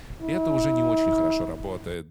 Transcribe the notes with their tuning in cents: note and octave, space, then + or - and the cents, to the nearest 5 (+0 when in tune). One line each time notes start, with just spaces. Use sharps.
E4 -40